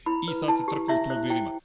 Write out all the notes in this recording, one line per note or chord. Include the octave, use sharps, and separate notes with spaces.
E4 B5
B4
E4 A5
G4
E4 E5
C5
E4 G5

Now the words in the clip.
i sad se trka automobilima.